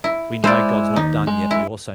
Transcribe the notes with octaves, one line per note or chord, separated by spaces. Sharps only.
E4
G#3 E4 C5 D5
D#2 D#4
G#3
E4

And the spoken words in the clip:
we know God's not done yet, but we also